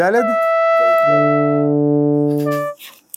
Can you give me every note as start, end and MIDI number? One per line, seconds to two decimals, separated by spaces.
0.18 1.76 76
1.05 2.63 50
2.46 2.70 74